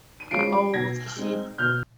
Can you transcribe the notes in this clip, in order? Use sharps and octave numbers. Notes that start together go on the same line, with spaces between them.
D#7
F3 G#3 C#4 C7 D7
B2 G#6 A#6
G#3 C4 D#4
B2 F6 G6